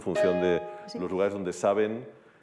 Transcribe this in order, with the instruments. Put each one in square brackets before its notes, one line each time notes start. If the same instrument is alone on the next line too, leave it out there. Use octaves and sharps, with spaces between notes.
[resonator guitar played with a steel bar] G#4 D#5